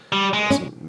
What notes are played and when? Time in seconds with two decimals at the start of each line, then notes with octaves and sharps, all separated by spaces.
0.13 G3
0.33 G#3
0.50 C#4